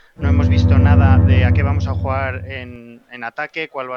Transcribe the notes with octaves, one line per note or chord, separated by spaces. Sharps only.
E2 G2